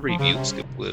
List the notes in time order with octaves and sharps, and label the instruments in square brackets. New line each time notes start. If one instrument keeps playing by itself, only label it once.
[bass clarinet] F3
[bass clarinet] C#3 [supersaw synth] G3 C#4 G#4 C5
[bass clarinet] C3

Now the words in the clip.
reviews que pude